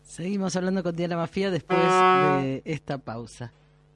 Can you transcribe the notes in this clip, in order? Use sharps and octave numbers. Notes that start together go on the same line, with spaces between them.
F#3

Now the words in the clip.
Seguimos hablando con Diana Mafía después de esta pausa.